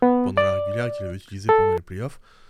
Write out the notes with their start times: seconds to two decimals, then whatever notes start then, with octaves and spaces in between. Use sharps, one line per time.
0.02 B3
0.37 D5
1.49 A4